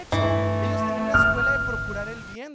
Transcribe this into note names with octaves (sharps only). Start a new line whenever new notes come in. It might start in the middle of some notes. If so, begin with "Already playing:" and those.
G2 E3 A3 D4
D1 G#1 C4 F6